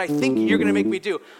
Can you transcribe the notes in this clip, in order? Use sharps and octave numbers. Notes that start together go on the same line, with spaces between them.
D3
C3
A2
G2
E2
G2
A2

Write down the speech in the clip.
I think you're going to make me do,